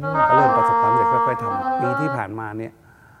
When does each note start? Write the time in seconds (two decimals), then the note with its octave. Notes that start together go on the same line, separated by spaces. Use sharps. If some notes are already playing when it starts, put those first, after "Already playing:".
0.02 C#4
0.14 D#4
0.25 D#4
0.36 C4
0.48 A#3
1.38 A#3
1.49 C4
1.60 C4
1.72 C4
1.83 C#4